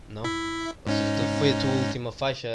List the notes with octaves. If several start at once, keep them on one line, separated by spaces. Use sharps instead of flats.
E4 E5
G#2 C#4 D#4